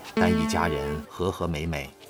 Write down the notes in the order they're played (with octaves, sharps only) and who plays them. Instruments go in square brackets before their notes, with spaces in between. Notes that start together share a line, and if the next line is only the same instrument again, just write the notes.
[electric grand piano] A3